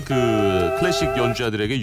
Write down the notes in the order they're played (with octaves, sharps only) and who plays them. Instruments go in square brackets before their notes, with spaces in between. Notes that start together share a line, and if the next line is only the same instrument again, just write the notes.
[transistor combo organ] G4 E5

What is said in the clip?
그 클래식 연주자들에게